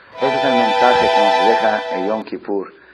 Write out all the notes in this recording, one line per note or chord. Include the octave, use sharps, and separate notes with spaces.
B4 E5 G5 A5